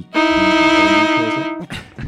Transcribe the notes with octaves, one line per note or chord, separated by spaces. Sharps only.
D#4 E4